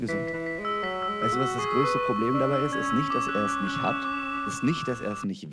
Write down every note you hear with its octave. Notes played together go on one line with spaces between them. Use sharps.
E3 B6
B6
E3
B6
G#3
E6
F#3 B6
E6
G#3
E6
F#4
E6
G#4 C#6
C#6
B4
C#6
C#6
D4 E6
E6
C#4 G#6
E6
D6
F#6
F#6
F#6
E7
D6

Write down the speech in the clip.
Gesundheit. Weißt du, was das größte Problem dabei ist? Ist nicht, dass er es nicht hat, ist nicht, dass er es nicht